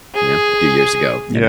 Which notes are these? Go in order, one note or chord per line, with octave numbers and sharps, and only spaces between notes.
G#4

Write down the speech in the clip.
you know a few years ago and yeah.